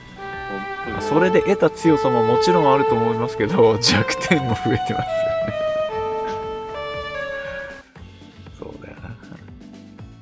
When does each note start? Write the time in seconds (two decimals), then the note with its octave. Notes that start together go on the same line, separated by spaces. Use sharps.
0.19 G4
1.01 A4
1.82 A4
3.46 A#4
3.87 C5
4.28 F#5
5.10 E5
5.50 D#5
5.92 A4
6.74 D5
7.15 C#5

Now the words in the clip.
それで得た強さももちろんあると思いますけど、 弱点も増えてますよね。そうだよな。